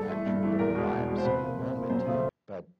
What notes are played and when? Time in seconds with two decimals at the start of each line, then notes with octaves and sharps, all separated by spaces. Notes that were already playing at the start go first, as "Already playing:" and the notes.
Already playing: G2 A4
0.10 E3 A3
0.26 G2
0.43 E3 A3
0.59 E2 A#4
0.75 B2 G#3
0.92 E2
1.08 B2 G#3
1.18 C5
1.25 C3 B4
1.40 F3 A#3
1.58 C3
1.74 F3 A#3
1.90 F#2 C5
2.07 C#3 F3 A3